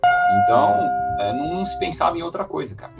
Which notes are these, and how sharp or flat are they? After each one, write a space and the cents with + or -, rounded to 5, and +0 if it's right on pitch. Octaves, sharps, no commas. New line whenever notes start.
F5 +40